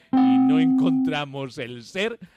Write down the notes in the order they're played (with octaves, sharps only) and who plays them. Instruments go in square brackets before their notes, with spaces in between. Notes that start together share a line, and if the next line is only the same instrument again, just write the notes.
[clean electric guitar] C4 F#5